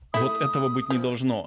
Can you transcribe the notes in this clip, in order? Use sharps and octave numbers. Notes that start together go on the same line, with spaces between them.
A3 E4 D#6
F3